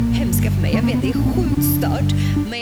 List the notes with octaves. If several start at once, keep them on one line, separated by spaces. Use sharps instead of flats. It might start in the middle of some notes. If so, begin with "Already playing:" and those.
Already playing: B1 A#2 A#3
G1 G2 D3
F#1 E2 C#3 A3
A#3
B3
C4
A#1 A2 C#4
C4
B3
C4
C#4
F#1 F2 C#3 D4
G1 G2 D3
D4